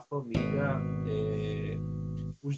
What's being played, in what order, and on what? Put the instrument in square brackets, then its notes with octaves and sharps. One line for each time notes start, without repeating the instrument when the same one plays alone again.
[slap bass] G#1 B2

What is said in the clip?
família, é, os